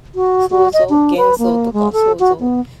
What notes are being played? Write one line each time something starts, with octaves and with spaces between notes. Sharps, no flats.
F#4
F#4
D#5
D4
B4
A#3
G#3
A4
F#4
B3